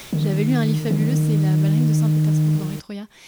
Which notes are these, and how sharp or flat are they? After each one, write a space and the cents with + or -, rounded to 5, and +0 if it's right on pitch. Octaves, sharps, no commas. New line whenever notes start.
D#3 -25
D#3 -20